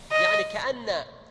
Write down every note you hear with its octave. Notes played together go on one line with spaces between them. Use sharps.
D#5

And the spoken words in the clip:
يعني كأن